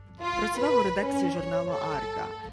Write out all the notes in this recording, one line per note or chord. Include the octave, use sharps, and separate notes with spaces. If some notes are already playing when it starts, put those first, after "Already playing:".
F4
B4
C#4
C#5
A4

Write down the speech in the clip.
Працював у редакції журналу Арка,